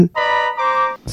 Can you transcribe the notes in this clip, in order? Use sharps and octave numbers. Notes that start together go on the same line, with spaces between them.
B4 D5 D#5 A#5 B5
C5 A#5 D6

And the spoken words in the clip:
-hmm.